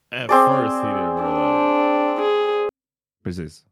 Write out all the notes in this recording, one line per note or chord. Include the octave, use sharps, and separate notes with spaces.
C4 G#4 D5
D4
G#4